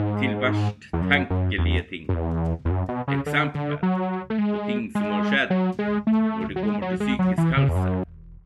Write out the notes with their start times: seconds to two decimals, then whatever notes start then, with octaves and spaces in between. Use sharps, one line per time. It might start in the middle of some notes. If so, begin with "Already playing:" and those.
Already playing: G#2
0.93 E2
1.02 F#2
1.30 F#2
1.58 E2
2.09 F#2
2.14 E2
2.65 E2
2.70 F#2
2.89 B2
3.08 C#3
3.26 D3
3.55 D3
3.83 F#3
4.30 A3
4.38 G#3
4.95 G#3
5.50 F#3
5.79 G#3
6.07 A3
6.56 F#3
6.63 G#3
6.82 F#3
7.00 G#3
7.19 F#3
7.38 E3
7.57 C#3
7.68 E2
7.75 F#2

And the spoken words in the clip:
til verst tenkelige ting. Eksempel på ting som har skjedd når det kommer til psykisk helse.